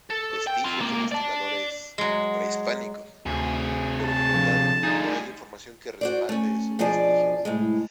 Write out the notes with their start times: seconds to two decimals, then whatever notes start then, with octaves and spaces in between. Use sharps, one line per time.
0.10 A4
0.47 G5
0.64 C4 F4
0.79 C#2 A#3
1.11 D5 A5
1.98 F#3 G#3
3.26 D2 C3 G#4
4.00 A5
4.33 D3 F3 F5
4.83 G3 D#4 G#4
6.01 F#4 C5 D5
6.29 A3 C#4
6.79 B2 F3 D4 G#4 D5 A5
7.45 A2 C3 G#3